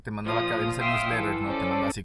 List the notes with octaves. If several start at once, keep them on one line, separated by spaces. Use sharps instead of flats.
A#2 F3 F4 D#6
E5 F5 G5 C6 D#6 E6
E3 A4
C#4 A4 C5 D5